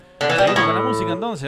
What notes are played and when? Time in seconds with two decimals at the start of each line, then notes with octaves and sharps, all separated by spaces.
0.21 D3
0.30 E3
0.38 G3
0.47 B2
0.56 A2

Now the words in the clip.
Seguimos con la música entonces.